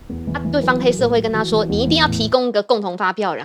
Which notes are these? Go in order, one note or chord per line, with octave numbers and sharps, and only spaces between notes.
E2
E3
E3
F#3 B4
F#3
A2 A4
F#3
E3 F#4
E3
E2
E3
A2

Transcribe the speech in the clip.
啊，对方黑社会跟他说，你一定要提供一个共同发票人。